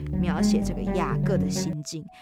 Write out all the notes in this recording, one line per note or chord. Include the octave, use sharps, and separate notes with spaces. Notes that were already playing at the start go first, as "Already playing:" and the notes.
Already playing: D2
F#1 F#3
F#1 G#3
F#1 G3
F#1 G3
D3
F#3
F#2
F#3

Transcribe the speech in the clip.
描写这个雅各的心境。